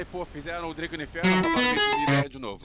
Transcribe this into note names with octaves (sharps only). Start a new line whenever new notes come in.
F#3
E4
B3
G#4
A5
C#3